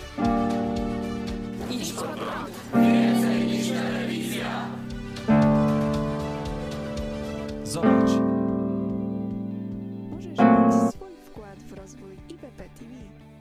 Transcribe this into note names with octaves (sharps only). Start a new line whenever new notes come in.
A#2 G3 D4
C3 G3 A#3 D4
D2 D3 A3
A2 G3 C4
A#2 F#3 A3 C4 F#4